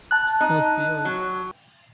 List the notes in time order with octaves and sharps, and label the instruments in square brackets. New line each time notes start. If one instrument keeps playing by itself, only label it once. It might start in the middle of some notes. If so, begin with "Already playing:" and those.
[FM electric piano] A5 F#6
[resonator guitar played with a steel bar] D#4
F#3